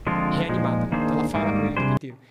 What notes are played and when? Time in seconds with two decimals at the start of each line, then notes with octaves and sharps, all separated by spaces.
0.07 D3 F3 G#3 C4 F4
0.49 A#2 F3 G#3 D#4
0.92 D#3 A#3 D4 G#4 C5
1.34 G#2 D#3 G3 A#3
1.77 C3 G3 D4 G#4 C5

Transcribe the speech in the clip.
reanimada. Então ela fala com ele o tempo inteiro.